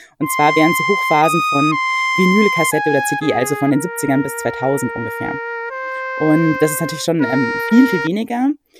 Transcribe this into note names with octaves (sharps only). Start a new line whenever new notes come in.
C6
D#6
C6
G#5
G#4
A#4
C5
A#4
A#4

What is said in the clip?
Und zwar während so Hochphasen von Vinylkassette oder CD, also von den 70ern bis 2000 ungefähr. Und das ist natürlich schon ähm, viel, viel weniger.